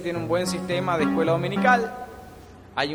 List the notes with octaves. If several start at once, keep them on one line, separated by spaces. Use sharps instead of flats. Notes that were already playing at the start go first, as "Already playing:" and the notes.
A#2
F#3 C#4
C#3
G3 C#4
C#3
G3 C#4